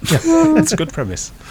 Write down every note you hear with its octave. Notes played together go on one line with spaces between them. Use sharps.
E4
D#4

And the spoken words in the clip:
Yeah. it's a good premise.